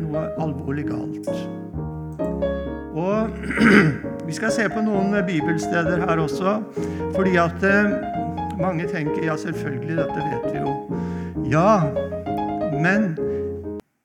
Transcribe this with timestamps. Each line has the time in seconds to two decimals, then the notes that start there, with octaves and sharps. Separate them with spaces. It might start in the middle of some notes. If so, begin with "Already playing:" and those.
Already playing: D#2 D#3 G#3
0.14 D#5
0.36 F2 C#3 A#3
0.82 G#2 D#3 G#3 D#4
1.27 G#2 F3 A#3 C#4 C#5
1.73 D#2 D#3 A#3
2.19 C#2 C#3 F3 C#4 D#5
2.42 C#5
2.65 C#3 A#3 D#4
3.11 C#2 C#3 F3
3.56 D#2 C#3 A#3 C#4 A#4
4.03 G#2 D#3 A#3 C#4
4.48 C#3 G#3 D#4 C#5
4.71 F5
4.94 C#3 F3 A#3 C#4 F5
5.16 D#5
5.40 G#2 G#3 D#4 G#5
5.62 F5
5.85 D#2 D#3 G#3 C#5
5.97 G#4
6.09 G#4
6.20 G#4
6.31 C#3 A#3 C#4
6.76 F2 D#3 A#3 C#4 G#4
6.99 A#4
7.15 C#5
7.23 F2 F3 A#3 A#4
7.68 C#3 G#3 D#4 C#5
7.80 D#5
7.91 D#5
8.03 F5
8.14 F2 D#3 A#3 F5
8.37 G#5
8.59 C#3 F3 C#4 C#5
8.83 G#4
9.06 G#2 G#3 D#4 A#4
9.51 A#2 F3 G#3
9.97 C#3 G#3 C#4 C#5
10.09 G#5
10.20 G#5
10.32 A#4
10.43 C#3 G#3 D#4 D#5
10.55 F5
10.66 G#5
10.89 F2 C#3 F3 A#3
11.35 D#2 D#3 G#3 D#4
11.81 F2 C#3 G#3 D#5
11.96 C#5
12.11 D#5
12.26 G#2 D#3 G#3 C#4 F5
12.38 G#5
12.48 F5
12.61 D#5
12.72 C#3 G#3 D#4 F5
12.95 C#5
13.17 F2 C#3 F3 G#3 C#4 G#4
13.63 G#3 D#4